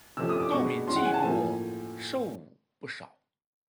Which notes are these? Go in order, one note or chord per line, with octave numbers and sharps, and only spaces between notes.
C3 F3 A3 C#4 E6
D#6
D6
B2 G#3 B3 D4 C#6
E3 G#3 C#4 C6
F#5
G#5
A5
A2 F3 A#3 G#5